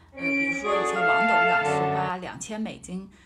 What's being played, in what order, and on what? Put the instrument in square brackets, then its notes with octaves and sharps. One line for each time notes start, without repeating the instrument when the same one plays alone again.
[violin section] C#4 D7
[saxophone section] F#4 G#4 [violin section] A4 D5
[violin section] A3 A4 A5 [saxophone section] F5
[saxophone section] F#2 D3